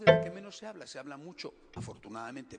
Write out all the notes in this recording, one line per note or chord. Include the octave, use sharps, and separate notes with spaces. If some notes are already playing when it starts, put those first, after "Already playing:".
A4 C5 E5